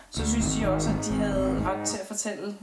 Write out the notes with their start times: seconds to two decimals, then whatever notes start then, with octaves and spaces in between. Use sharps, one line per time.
0.17 D2
0.40 G#1
0.63 G#1
0.87 G#2
1.10 G#1
1.35 G#1
1.59 G#2